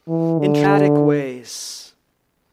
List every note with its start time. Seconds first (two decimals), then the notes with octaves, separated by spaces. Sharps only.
0.08 E3
0.39 D3